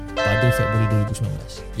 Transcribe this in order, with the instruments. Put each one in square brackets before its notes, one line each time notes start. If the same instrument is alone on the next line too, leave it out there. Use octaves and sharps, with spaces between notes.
[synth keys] C5 E5 A5